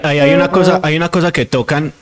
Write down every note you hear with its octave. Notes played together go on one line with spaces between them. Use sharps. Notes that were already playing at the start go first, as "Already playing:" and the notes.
C#4
F#3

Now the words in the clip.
hay- hay una cosa, hay una cosa que tocan